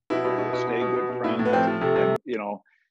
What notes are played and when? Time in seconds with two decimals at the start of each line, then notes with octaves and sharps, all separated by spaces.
0.10 B2 E4
0.25 B2
0.38 B2
0.53 B2
0.67 B2
0.81 B2
0.96 B2
1.10 B2
1.24 A2 E4
1.39 A2
1.45 B3
1.53 F3 C4
1.67 F3
1.81 C3 A3
1.96 C3